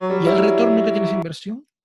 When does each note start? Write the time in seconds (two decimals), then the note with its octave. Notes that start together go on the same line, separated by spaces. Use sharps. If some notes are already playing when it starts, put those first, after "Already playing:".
Already playing: F#3
0.10 G3
0.27 E4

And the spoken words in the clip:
¿y el retorno que tiene esa inversión?